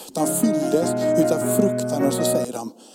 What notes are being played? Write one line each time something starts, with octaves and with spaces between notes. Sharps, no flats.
D#4
C#3 F3 G#3 F4
D#4
F4
B2 G#3 F4
D#4
F4
B2 G#3
B2 F#3 A#3 F#4
D#5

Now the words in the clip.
De fylldes utav fruktan och så säger de,